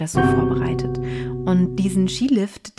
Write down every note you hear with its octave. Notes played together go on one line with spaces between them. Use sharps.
G1 C3 B3 F#4 G6